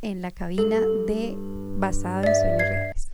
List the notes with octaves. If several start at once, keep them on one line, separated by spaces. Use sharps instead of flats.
G2 A4
D5 E5
G#6 C7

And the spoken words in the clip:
en la cabina de Basado en Sueños Reales.